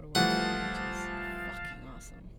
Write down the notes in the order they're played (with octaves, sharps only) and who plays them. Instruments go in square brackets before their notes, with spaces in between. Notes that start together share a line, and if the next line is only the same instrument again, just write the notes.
[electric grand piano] E3 F3 A3 [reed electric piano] G3 [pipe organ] F5 A5 [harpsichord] F#5